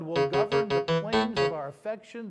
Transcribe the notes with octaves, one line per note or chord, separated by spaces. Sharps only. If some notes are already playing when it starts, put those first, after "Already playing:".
C#3
C#3
C#3
C#3
E3
A2 A3
C#3 C#4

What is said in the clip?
will govern the claims of our affection,